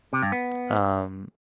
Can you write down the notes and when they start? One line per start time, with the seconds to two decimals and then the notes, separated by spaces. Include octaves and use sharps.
0.13 C3
0.22 G2
0.32 B3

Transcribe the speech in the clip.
Um,